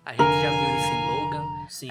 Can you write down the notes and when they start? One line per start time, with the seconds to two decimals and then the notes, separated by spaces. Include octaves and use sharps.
0.19 F1 D3 A#4 F5 G#5 A#5